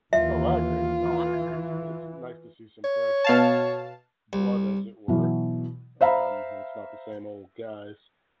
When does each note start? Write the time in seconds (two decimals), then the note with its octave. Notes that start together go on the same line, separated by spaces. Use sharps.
0.13 D#2 E3 F4 E5
1.02 E3
2.84 C#5
3.24 B2 F5 A5
4.33 C2
5.08 B2 E3 F#3
6.01 C5 E5 F5 A#5 B5